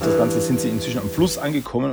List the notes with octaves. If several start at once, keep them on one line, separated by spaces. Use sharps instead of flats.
G2 E3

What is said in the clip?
das Ganze sind sie inzwischen am Fluss angekommen